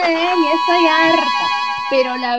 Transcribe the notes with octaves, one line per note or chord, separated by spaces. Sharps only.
G#5 B5 C#6